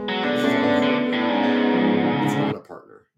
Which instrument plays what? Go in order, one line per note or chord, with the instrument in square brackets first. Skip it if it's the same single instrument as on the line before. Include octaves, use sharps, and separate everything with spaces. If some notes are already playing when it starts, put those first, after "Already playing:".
Already playing: [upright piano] G#3 B3
[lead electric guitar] F#3
[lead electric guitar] D3 [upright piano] B3 D4
[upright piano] A3 C#4
B3 D4
[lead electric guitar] D3
A2
[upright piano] D4
[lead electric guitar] G#2 [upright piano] C#4
[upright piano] G#3 B3
F3 G#3
D3
C#3
D3
D3